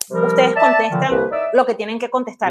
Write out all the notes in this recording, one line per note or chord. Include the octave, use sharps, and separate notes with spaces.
C3 F3 G3 A#4
D5 E5 A5
A#2 D3 D#3 F3
C2 A#3 B4
D#4 D5 E5